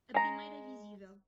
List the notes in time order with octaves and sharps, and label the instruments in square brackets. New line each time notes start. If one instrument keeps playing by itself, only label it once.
[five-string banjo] G#3 A#5